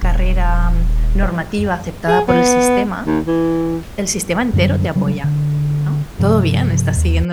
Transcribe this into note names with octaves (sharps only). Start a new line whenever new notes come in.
D#1
G#4
B3
D#2
E3
F#2 D3 F#3 G3
C#3 F#3 G3
D3
G2 C3 F3
D#2